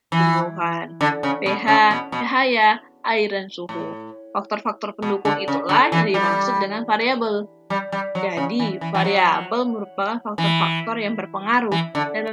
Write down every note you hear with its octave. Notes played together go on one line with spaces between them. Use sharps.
E3
D3
C#3
B2
C#3
B2
B2
A2
B2
D3
C#3
D3
E3
G3
G3
G3
F#3
C#3
E3
E3
E3
F#3
E3
E3
D3